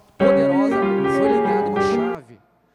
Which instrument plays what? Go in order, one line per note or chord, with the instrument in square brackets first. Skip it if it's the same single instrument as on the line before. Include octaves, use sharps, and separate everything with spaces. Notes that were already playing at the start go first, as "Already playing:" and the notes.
[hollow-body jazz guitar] G3 [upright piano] C#4
[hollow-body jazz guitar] C#3
C#4
[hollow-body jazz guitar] A#3 [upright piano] G4
[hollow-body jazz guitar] G3 [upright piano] F4
[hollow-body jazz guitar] C#3
[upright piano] G4
[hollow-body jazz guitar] C#4
[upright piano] G#4
[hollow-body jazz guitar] A#3
[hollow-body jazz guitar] G3 [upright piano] G#4
[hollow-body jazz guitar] G2
[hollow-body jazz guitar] G2 [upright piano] G4
[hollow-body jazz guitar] A#3